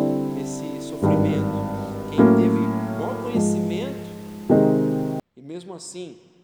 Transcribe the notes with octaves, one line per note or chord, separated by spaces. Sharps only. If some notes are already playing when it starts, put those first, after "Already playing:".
Already playing: D3 G3 C4 E4
G#1 G2 D#3
A2 F#3 A#3 C#4
G#2 F3 G#3
C3 D#3 G#3 C4 D#4